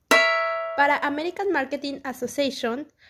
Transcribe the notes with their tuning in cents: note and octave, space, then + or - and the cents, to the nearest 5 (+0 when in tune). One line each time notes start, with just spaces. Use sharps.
A#4 +0 C#5 +0 E5 +0